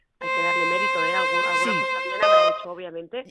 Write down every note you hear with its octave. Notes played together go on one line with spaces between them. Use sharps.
C5
D#5